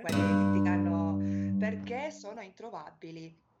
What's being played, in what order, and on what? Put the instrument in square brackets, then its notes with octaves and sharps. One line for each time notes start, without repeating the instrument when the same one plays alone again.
[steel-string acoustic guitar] E2 G2